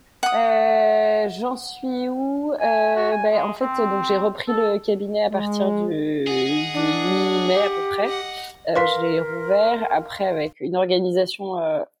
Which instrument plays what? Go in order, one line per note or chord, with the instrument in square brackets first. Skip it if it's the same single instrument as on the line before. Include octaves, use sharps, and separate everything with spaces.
[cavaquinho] F#5 D#6
[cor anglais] G#5
F#4
G#5
G#3
C4
A4
[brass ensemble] G#3
[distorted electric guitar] G#4 [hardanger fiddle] D#5 F#5
[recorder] D4
G4
[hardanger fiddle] D#5 F#5
[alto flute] A#4 [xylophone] B4 [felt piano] F5 C6 B6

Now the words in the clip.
Euh, J'en suis où? Euh, ben, En fait, donc j'ai repris le cabinet à partir du, de mi-mai à peu près. Euh, je l'ai rouvert après avec une organisation euh,